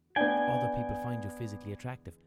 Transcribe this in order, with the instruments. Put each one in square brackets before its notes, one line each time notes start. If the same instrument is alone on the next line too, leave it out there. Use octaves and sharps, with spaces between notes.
[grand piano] B3 D4 [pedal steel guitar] G5 G#5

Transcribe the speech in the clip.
other people find you physically attractive.